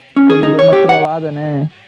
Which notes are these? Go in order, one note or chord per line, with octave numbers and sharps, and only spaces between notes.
C#4
G#4
D#4
C#5
G4
F#5